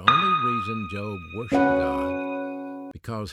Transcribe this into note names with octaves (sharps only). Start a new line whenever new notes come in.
D#6
C#4 B4 F#5